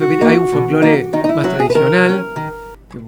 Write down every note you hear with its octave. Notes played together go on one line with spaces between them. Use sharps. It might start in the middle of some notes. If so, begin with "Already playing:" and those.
Already playing: F#4
A#3 D#4
B2
A#3 D#4
D#3 D#4
D#4
E4
F#3 C#4 F#4
G#4
B4
D#3 A#4
F#3 C#4
D#3